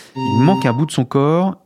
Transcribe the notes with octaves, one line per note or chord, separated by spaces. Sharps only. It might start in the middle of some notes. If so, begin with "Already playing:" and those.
C3 A#5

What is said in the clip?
Il manque un bout de son corps.